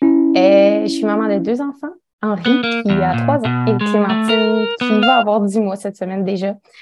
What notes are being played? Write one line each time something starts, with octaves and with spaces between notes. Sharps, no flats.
C#4 E4
B3
A#3
E2
A#2
B2
G#3
A3
A#4
B3
F5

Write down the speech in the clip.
Euh, je suis maman de deux enfants, Henri qui a trois ans et Clémentine qui va avoir 10 mois cette semaine déjà.